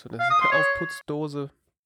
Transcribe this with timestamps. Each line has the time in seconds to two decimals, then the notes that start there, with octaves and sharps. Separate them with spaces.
0.20 F5
0.31 D#6
0.41 C6
0.52 C#5